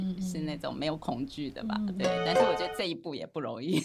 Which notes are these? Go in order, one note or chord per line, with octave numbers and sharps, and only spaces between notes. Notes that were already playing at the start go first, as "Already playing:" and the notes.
A4 C#5 D#5 F#5
C5 A5